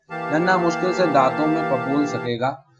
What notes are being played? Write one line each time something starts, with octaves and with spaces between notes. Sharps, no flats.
E3 A#3 G4 F5 A5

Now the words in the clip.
ننا مشکل سے دانتوں میں پپول سکے گا